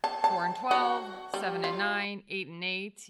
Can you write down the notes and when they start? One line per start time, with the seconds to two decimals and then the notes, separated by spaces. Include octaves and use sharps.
0.04 A5
0.24 A5
0.71 F#4
1.34 G3
1.64 F4